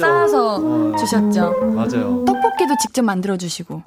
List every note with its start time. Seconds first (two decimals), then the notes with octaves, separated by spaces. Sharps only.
0.05 G#4
0.57 D#4
0.94 A#5
1.12 G#3
1.42 C5
1.62 A3
1.87 B3
2.34 G5
2.57 A5